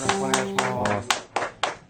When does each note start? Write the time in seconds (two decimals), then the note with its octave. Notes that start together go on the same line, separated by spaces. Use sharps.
0.05 G3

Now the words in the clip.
よろしくお願いします。